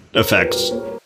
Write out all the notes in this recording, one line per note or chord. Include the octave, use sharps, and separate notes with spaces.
C#4 A#4 C#5
A#2 G4 B4
A#4
G3 G4 B4
A#3 A#4 C#5